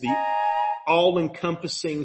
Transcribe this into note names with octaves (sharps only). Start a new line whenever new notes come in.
D#5 G#5 A#5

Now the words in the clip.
the all-encompassing